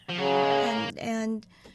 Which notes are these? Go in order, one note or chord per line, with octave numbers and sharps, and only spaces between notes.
F3
C#3 F#3
G#3
A#3
G#3
A#3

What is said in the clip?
And and